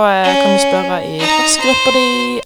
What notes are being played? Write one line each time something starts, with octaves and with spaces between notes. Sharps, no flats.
C#4
D#4 A#5
C5